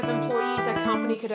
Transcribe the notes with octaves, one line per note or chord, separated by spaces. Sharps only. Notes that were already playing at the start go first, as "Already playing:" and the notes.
D3 E4
B3 G4
E3 G4
E4
A3
D4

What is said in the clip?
of employees a company could